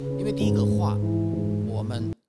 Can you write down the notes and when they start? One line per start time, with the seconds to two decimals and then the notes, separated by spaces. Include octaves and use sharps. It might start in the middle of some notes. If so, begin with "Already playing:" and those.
Already playing: C#3 B4
0.10 C#4
0.41 G#2
0.71 G#2
1.02 E3
1.33 G#2
1.64 G#2
1.95 E3